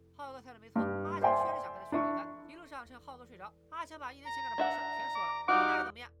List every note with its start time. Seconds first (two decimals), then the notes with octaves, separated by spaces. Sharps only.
0.76 G2
1.22 C5 D5 E5 G5 G#5 C6
1.92 D4 E4 C#6
4.26 A#5
4.58 D4 E5 F#5
5.16 D6
5.49 G3 D#4 F4 F#4 F#5 D6 F6